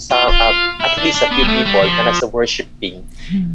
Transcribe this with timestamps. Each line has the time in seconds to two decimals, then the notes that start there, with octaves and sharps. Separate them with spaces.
0.11 F4
0.28 F4
0.80 E4
0.97 D4
1.14 D4
1.31 B3
1.43 G3
1.48 A3
1.66 G3
1.83 F3